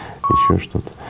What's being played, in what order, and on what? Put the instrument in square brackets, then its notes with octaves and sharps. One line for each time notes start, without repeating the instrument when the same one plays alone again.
[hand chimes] C#6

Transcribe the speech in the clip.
еще что-то.